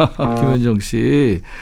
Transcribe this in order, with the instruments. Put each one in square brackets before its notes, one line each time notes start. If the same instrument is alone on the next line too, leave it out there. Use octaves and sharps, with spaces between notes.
[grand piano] A#2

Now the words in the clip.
김현정 씨